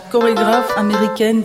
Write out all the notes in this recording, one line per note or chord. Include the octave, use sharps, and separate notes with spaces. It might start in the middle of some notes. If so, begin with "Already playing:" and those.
A4 C5
F4 A4
A4 C5
B4 D5
A4 C5